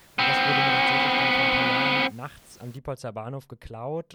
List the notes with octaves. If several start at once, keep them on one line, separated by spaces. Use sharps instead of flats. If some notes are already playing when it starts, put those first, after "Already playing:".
B3 C4